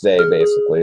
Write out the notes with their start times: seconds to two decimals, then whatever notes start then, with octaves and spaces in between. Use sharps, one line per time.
0.19 G#4 F6
0.41 G#4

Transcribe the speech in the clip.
day, basically,